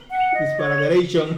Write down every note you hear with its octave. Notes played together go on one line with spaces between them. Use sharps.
F#5
D#5
C#5